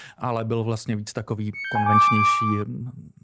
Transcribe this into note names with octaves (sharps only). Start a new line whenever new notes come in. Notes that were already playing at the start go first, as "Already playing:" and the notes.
C#7
G6
G#5
D6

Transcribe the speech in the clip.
ale byl vlastně víc takový konvenčnější